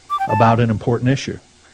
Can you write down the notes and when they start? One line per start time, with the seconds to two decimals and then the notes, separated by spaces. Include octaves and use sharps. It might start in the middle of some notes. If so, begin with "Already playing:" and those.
0.10 D6
0.20 G5
0.29 A5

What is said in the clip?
about an important issue.